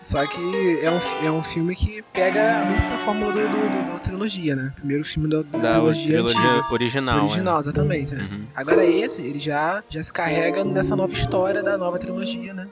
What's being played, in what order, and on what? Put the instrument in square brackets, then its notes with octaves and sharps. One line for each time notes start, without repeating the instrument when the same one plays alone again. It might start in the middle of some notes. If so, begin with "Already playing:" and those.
[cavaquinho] G#4 G#5 C#6 D#6
C#5
A#4
B4 D5 F5 F#5
G4 A4 E5 B5
[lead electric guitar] C4 F#5 [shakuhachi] F5
[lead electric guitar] F3 [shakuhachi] D4
[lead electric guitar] F#3 E5
F#4
[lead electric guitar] C2 [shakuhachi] D4
[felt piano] E4
[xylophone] A#5 D6 G#6
[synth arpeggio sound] E2 D3
E4 F4 G4 A4 A#4 D#5
[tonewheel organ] D4 D#4 A4 D5 F5 C6
D3 C#4 F4 F#4
A#2 G#4 F5 D6 G6
D#4 E4 F#4 C#5 D5
A#3 C#5